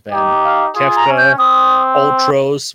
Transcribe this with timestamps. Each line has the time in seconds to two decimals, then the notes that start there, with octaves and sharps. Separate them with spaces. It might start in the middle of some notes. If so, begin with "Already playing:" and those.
0.13 D#4 G4
0.44 F5
0.75 F4 G#4 G#5
0.96 A#5
1.07 C#4
1.18 G6
1.39 C4 D#6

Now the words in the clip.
Ben. Kefka, Ultros